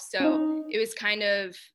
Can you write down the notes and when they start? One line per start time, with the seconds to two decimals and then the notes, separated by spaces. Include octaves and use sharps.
0.20 C#4
0.24 D#4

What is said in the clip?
So it was kind of,